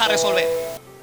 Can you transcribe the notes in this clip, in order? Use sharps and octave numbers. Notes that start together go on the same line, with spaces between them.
E3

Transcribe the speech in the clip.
a resolver?